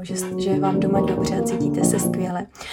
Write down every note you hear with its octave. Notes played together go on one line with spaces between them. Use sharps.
F#3
F#3
D3
F1
D#2
D#2
A#3
D3
A#1
A#1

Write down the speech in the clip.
že, že je vám doma dobře a cítíte se skvěle.